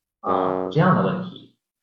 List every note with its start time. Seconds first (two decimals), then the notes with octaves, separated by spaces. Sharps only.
0.27 F#2